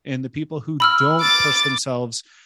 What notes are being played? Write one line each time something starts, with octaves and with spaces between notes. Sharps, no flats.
B5 E6 F6
D6 A6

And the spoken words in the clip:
And the people who don't push themselves